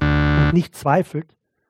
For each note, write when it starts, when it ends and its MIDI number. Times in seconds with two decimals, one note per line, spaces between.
0.01 0.50 38